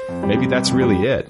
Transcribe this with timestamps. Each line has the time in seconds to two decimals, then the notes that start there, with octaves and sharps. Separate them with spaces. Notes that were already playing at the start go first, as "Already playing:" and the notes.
Already playing: C5
0.08 F2
0.23 G3
0.37 C3
0.52 G3
0.66 F2
0.82 G3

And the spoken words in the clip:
maybe that's really it.